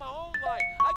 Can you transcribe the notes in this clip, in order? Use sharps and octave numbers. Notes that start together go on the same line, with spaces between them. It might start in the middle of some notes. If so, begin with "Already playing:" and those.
A6
F5
C#7
C#6